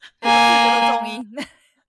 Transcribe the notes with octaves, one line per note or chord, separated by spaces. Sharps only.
A#3 G#5